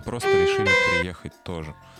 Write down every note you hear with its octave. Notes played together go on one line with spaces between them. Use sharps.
G4
B4 C5